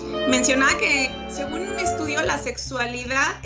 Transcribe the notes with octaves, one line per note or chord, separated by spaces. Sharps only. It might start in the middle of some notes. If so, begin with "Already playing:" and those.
Already playing: D3 F3 A3 C#4
D#5
D5
F#3 A3 C#4 G5
F#5
F5